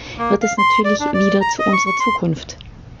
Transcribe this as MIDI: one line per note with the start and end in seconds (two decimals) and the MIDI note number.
0.18 0.34 58
0.42 0.53 77
0.58 0.80 84
0.85 0.95 74
1.00 1.11 62
1.14 1.37 74
1.41 1.52 82
1.59 1.73 75
1.73 1.84 85
1.86 1.99 85
2.00 2.16 84